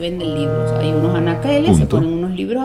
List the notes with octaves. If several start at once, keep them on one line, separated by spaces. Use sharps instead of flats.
A#2 D#3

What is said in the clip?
venden libros. Hay unos anaqueles, se ponen unos libros